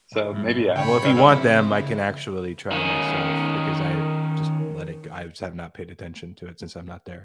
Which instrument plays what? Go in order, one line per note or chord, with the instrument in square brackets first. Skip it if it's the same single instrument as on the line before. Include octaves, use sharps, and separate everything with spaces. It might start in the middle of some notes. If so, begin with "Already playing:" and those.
[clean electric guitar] B1 G#2 E4
[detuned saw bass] C#3 [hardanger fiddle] C#5 B5 [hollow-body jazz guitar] G5
[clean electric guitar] C#2 F3 C4 [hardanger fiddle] E4
[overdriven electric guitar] D#3 C#4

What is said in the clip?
So Hmm. maybe ask. Well, if you want know. them, I can actually try myself because I just let it. I just have not paid attention to it since I'm not there.